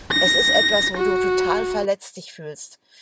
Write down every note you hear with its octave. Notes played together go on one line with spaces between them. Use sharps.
A#6
F#4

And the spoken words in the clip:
es ist etwas, wo du total verletzt dich fühlst,